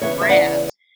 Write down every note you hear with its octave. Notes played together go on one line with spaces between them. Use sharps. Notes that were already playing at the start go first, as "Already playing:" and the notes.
C#3 E3 B3 E4 C#5 E5
E5
D5 F#5